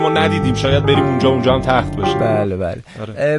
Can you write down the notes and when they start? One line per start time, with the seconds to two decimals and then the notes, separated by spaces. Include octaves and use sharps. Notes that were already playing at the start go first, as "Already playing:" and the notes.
Already playing: G4 A4
0.14 G2
0.40 G#1
0.68 G#1
0.84 G#4
0.94 F#2 F4 G4
1.21 F#2
1.48 F#1
1.76 D3
2.03 F#3 F4 G4
2.30 D#3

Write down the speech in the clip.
ما ندیدیم شاید بریم اونجا اونجا هم تخت بشه بله بله آره.